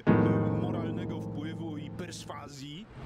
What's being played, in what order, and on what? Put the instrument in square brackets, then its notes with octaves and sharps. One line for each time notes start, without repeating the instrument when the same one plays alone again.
[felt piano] B1 F2 B3 [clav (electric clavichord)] A2 D#3 G#3